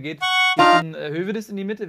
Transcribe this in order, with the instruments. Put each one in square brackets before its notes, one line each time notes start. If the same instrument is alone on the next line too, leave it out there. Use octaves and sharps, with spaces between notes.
[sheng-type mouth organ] F#5 C#6
[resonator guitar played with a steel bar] D4 F4 [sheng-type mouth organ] D#4 F5 A#5